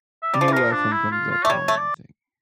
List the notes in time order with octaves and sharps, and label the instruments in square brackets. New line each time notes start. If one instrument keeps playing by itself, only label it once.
[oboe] E5
[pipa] G3 [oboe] D5
[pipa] F3
E3
[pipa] F3 [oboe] A#4
[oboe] D4
E4
F4
F4
[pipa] A3 [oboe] D5
[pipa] G3 [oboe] C#5
[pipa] A3
[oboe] D5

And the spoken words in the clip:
new iPhone comes out tomorrow? You think,